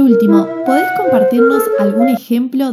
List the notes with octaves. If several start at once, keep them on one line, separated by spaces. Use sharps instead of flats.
A#4
E4
E5
F#5
C5
A#4
A4
C#5
F5